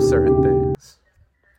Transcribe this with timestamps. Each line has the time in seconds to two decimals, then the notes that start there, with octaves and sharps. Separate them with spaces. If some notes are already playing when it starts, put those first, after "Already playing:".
Already playing: E1 D#2 C#3 G4
0.26 C#3 G4